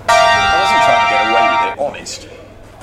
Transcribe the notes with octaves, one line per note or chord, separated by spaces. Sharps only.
E5 F5 G5 A#5 D6